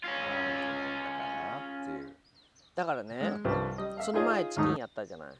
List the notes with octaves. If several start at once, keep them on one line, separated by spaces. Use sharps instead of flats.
C#4 F4
G#3
C2 G2 F3 B4
G3 D#5
E5 F5
D#4 F4 G#4 C#5 D#5
D#2 G#2 A3 D#4 D#6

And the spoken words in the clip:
あなんだかなっていう。だからねその前チキンやったじゃない。